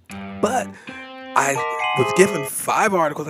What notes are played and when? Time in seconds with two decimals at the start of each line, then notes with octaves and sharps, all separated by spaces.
0.11 G2
0.89 C4 C5
1.56 A#4 D#5 F#5 A5 C6 D6 B6
1.80 F#5 G#5 C6 C7 D#7 F#7
2.01 G#4 C5 E5 D#6